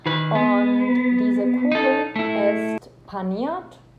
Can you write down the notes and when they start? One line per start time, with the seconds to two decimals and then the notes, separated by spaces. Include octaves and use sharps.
0.06 D#3 B4
0.35 B3
1.72 D#4 A4
2.16 A3 E4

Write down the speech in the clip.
und diese Kugel ist paniert